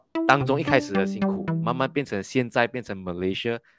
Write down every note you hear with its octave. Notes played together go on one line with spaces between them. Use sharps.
E4
C3
D4
G3
G3
E3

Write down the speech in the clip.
当中一开始的辛苦，慢慢变成现在变成 Malaysia